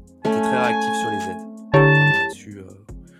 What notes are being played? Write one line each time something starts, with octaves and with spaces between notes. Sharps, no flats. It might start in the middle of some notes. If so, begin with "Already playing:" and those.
A3 C#4 G#5
D3 E4 G4 C#5 A5